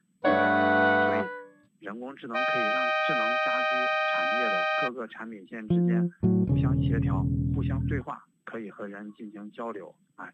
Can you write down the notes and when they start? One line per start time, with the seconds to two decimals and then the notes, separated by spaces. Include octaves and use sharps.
0.25 G2 A3 D4 B4 C#5 F#5
2.34 D#5 G5
5.70 F3
6.23 A2 F#3
6.47 E1 C#3